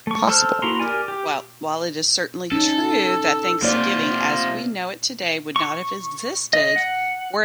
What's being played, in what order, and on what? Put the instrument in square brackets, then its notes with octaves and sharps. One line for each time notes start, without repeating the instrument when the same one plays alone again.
[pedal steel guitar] A3 C#6
A4 C5 A5 E6 F6
A#3 E4 F#4 A#5 C6
G4 A#4 D5 G#5
G4
[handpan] C#4 D#4 [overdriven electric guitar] A4
[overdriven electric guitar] C3 F4 [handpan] A#3 D5
[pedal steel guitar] C#6
D#5
F#5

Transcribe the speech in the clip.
possible. Well, while it is certainly true that Thanksgiving as we know it today would not have existed were